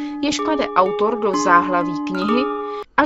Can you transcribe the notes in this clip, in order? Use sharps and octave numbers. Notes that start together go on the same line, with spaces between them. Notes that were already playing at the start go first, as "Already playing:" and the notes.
Already playing: D4
G#4 D6
G#4
D4 C6
D4
F6
D#6
G#4 D6